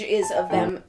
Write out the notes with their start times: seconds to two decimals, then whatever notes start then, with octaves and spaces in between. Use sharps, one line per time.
0.22 A5
0.36 G#5
0.50 A2 F3 A3 G5